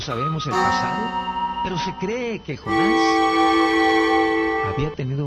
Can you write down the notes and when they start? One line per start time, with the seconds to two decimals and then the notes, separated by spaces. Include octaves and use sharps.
0.10 D#6
0.51 F#3 B3 C4 A#5
2.66 E4 G4 A4 B4 G5 C#6